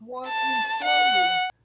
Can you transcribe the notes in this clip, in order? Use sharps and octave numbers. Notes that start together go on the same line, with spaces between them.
A5
F#5